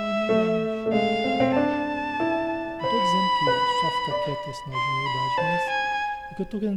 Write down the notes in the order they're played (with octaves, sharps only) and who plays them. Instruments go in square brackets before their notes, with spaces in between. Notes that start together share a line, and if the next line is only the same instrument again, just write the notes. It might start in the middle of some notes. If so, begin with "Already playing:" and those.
Already playing: [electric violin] E5
[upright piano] A3
A3
[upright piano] G#3 [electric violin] F5
[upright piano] C4
C4
[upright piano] D4 [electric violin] A5
[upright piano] E4
[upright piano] C5 [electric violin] B5
[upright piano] B4
D5
[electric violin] C6
B5
[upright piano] C5 [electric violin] A5
[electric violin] G#5